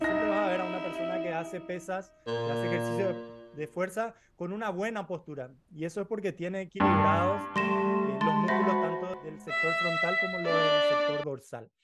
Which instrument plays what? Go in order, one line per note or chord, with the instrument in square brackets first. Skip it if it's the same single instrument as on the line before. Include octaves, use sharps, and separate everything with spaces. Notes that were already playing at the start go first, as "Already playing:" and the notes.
[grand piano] D#4 A#6 [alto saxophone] E4
[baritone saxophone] A#2
[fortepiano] G2
[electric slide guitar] G3 A3 [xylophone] C6 A#6 E7
[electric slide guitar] G#3 [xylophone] A5 C6 A6
[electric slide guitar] F#4 B4 [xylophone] C5 E5 A#6
[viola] E5
D4 D5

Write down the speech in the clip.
Siempre vas a ver a una persona que hace pesas, que hace ejercicio de, fuerza con una buena postura. Y eso es porque tiene equilibrados eh, los músculos tanto del sector frontal como lo del sector dorsal.